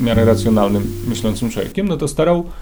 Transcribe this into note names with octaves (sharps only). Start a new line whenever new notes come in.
G2 F4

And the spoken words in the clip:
miarę racjonalnym, myślącym człowiekiem, no to starał